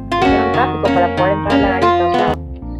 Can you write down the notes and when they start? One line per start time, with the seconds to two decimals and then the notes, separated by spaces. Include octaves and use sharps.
0.12 F4
0.21 A#3 C#4 F#4
0.54 D#3
0.85 A#3 C#4
1.17 D#3
1.50 A#3 C#4
1.82 F3 F4
2.14 G#3 B3